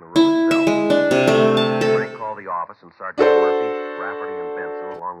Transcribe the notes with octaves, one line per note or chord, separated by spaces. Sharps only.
E4
E5
G#3
D4
C3
A3
A5
A4
D4 F#4 A4 C5